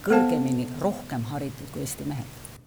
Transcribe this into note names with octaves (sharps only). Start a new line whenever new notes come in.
B3 A4 C5 F5 A5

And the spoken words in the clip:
kõrgemini, rohkem haritud kui Eesti mehed.